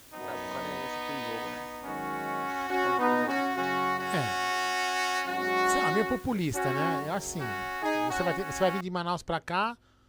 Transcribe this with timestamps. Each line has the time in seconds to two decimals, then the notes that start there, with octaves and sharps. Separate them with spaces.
0.14 F#2 F#3 B3 D#4
1.85 G#2 D#3 F#3 C#4 F#4
2.70 C#4 F#4
2.99 B3 D#4
3.27 C#4 F#4
3.55 F#2 C#3 F#3 C#4 F#4
3.99 C#4 F#4
5.26 G#2 F#3 C#4 F#4
6.54 C#4 F#4
6.98 F#2 C#3 F#3
7.39 C#4 F#4
7.82 D#4 G#4
8.10 C#4 F#4
8.39 C#4 F#4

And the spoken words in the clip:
dá pro cara ir assistir o jogo, né? Vamos todos aí. É. Sei lá, meio populista, né? É assim. Você vai, ter, você vai vir de Manaus pra cá,